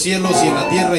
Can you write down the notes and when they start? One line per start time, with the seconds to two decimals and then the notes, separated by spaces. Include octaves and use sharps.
0.20 G#3 F#4
0.33 F#4 G#4 C5 F5 F#5
0.46 D#3 E3 F4 C#5 D5
0.61 G2 D4 A5
0.77 A3 F#5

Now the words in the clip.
cielos y en la tierra